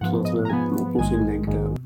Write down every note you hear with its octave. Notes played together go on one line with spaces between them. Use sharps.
G#2 F3 B3 F#5
D#5
A#5
G#2 F3 B3 G#5
A#1 G#2 D#3 G#3 G#5
A#1 G#2 D#3 G#3